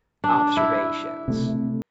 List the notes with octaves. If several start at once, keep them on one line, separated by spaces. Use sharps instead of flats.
D4
E4
C3 A3